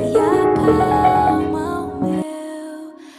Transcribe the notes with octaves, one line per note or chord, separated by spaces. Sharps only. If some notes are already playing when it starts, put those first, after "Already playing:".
Already playing: A1 A2 G#3 D#5
A4
G#4
F#4
G#4
E1 D#2 D#3 G#4
A4
F#5
G#5
F#5
G#5
F#2 D#3 G#3 F#5
D#3 F#3